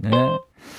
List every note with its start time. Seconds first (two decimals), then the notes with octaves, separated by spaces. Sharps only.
0.13 C5